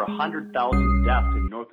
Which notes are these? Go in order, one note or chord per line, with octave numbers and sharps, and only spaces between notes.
G#3
B1 G3 C#4 D#6 C7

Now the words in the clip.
100,000 deaths in North